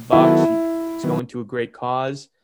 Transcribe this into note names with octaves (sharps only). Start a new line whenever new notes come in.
D#3 F#3 B3 E4 F#4 A4
D#3 F#3 B3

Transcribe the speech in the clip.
bucks, you, it's going to a great cause